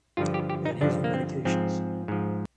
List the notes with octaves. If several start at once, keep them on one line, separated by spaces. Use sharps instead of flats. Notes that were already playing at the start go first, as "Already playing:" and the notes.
G2 D3 F3 F4
G4
G4
D#4
G2 D3 F3 D4
A#3
C4
G#2 F3 C4
G#2 F3